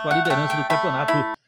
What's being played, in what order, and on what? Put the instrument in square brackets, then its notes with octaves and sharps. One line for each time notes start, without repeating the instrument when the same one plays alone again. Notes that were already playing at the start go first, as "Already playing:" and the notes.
Already playing: [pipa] A3
[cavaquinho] F#5
F#5
[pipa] A3 [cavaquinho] G5
[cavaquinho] G5
[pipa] A3 [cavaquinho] B5
[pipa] E4 [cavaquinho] B5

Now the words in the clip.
com a liderança do campeonato,